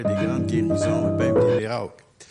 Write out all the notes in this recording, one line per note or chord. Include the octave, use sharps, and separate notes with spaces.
G2 D#5
E3
G2
E3
G2 D#5
D#5
E3
E5
G2 D#5
E3 C#5
A#2 B4